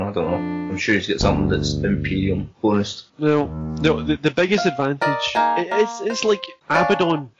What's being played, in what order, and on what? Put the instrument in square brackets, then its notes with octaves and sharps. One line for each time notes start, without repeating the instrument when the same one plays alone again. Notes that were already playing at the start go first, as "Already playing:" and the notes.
[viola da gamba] F2 D4
[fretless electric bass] G1 D2
[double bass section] D#2
[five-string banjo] F5
A#4 D5 D#5
A#3 D#4 G#4
A#3
C5
C#4 D4 D5 F5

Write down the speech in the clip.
I don't know. I'm sure he's got something that's Imperium bonus. Well, the, the the biggest advantage it's it's like Abaddon.